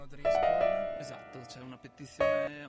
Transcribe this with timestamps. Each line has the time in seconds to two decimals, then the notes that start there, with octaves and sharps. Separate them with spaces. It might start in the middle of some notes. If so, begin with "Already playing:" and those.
0.25 D5 E5
0.35 F#5
0.43 D#5 F5
0.61 D5 E5
2.20 C#5 D#5